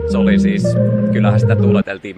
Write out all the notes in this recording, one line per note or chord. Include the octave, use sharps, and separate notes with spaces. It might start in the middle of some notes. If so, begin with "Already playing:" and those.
Already playing: D#2 A#4
G3
F3
F3
A#2 D5
G#3 C5
G#3
A#2
G#2 C5
G#2 A#4
G3 G#4